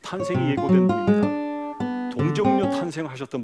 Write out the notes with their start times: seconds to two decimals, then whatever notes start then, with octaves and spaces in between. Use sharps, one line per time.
0.20 C#5
0.34 C3
0.57 F4
0.69 F#3
0.89 F4
1.07 G#3
1.23 D4
1.80 B3
2.19 D3
2.44 C4
2.63 C#4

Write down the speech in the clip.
탄생이 예고된 분입니다. 동정녀 탄생하셨던